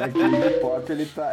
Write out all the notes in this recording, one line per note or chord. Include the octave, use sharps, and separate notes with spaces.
E4
D#4
D5
C5
B4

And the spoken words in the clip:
É que o Iggy Pop, ele tá.